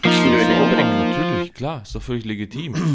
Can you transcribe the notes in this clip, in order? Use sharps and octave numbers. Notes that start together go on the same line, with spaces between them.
F3 A#3 D#4